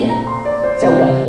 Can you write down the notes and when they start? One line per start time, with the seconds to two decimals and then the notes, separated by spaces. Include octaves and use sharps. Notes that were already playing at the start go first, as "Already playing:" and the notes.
Already playing: A#2 A3 C4
0.09 A#5
0.27 C6
0.45 D5
0.63 C5
0.82 C3 G3 C4